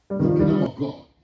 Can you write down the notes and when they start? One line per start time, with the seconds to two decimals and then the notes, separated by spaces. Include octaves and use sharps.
0.10 G3
0.19 D#3
0.24 F3
0.39 G3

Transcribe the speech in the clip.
the kingdom of God,